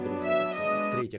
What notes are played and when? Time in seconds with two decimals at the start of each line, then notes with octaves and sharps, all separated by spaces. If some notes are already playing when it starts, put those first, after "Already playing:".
Already playing: F#3 B3 D4
0.23 E5
0.55 G#3 B3 D4 D#5